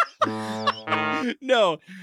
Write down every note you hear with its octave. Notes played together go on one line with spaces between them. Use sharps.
A2
A2 D#3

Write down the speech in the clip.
no,